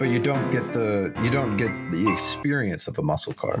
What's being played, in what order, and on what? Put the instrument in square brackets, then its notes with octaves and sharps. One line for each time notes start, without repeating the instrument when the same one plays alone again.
[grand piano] F3 G3
C3 E3 F3 G#3 B3 C4
D4
G1 D2 A#2
C3 B6 C7
D#1 D#4 G4 C6 C#6 E7